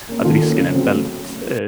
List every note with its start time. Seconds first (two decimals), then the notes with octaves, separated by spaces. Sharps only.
0.08 A#3 C#4
0.24 D#3 F4 A4
0.40 A#3 C#4
0.56 C#3
0.72 F#3 A3 C4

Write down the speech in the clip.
Att risken är väldigt,